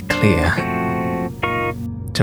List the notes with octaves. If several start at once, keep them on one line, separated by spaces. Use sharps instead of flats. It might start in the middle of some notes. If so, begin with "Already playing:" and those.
D4 C5
F3 A3 C4 F#4
D#4 F4 A#4 C#6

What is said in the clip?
clear. To